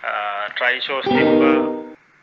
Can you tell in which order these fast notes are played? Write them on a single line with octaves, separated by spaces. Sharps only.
G4 B3 A#4 D#4